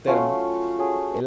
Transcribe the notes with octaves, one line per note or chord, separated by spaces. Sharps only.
F#3 A3 C#4 F4
F#3 A3 C#4 G#4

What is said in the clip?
termo. Él